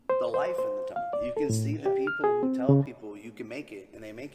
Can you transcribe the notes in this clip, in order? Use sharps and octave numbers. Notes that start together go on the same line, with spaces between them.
C5
C5
C5
F5
D5
A4
A2
G4
F6
G#4
C4
C#3